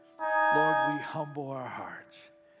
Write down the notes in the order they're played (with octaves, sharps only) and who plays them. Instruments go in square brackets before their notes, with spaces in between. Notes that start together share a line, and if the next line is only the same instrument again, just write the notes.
[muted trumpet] D#4 [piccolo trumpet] G#5